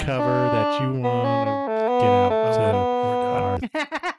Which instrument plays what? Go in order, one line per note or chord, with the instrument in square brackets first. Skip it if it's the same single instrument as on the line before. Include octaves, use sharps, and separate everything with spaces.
[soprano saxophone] D4
B3
C#4
C#4
A3
B3
A3
B3